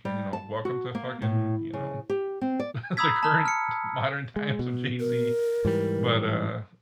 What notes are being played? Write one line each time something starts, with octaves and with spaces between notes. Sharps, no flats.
G3
A5
F#4
A#3
A2
C#3
G4
C4
D5
A#5 B5 D#6 E6 G#6 B6
A5 A#5 F6
F6 C#7
G#3
B2
A#4
G#2 E3 G3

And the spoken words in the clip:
You know, welcome to fucking, you know, the current modern times of Jay Z. But uh,